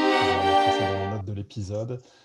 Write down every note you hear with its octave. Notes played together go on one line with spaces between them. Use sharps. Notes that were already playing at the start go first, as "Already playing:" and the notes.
Already playing: C4 D#4 G4
F#5
A#3 D4 G4 G5